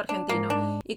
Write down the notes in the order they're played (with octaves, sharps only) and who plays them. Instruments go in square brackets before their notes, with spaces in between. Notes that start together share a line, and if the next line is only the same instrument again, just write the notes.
[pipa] D4
[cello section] G#2 [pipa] A#3
[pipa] D4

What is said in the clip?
Argentino, y